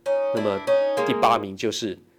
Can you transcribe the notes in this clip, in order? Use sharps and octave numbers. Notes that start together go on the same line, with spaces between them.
C#4 D#4
D4 E4
C#4 D#4
G#3 A#3